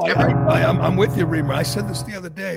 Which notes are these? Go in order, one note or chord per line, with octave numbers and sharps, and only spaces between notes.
B1 E2 C#3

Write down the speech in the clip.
Oh, I, I, am I'm with you, Reimer. I said this the other day.